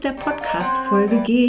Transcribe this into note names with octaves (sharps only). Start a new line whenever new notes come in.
D#3 G3
F4 A4 A#4 D#5
C4 C#4 C5 F#5
E3 G3 B4